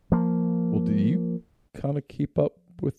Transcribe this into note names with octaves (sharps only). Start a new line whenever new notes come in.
F3 A#3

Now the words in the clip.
"Well, do you kind of keep up with